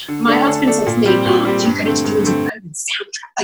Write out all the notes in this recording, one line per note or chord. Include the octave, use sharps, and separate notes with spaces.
D3
A3 D4 A4
D3
A3 D4 A4
A#2
G3 C4 G4
A#2
G3 C4 G4
G2
D3 A3 C4
G2
D3 A3 C4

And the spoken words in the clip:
My husband said to me, oh, "You're going to do Edith Bowman's soundtrack?